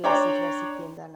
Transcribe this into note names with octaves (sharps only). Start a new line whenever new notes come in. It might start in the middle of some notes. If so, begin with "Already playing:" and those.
D4 C#5 D5 G5 A#5 C6